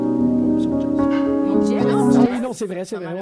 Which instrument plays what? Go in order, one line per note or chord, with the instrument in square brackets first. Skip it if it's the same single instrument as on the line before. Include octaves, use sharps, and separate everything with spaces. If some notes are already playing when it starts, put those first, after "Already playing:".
Already playing: [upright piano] B2 G3 C#4 [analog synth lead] D#4
[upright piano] E2
G3
C#4
C#4
G#4
G#3
[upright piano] C#3 [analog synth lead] B3
[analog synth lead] C#4
B3
[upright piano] C#4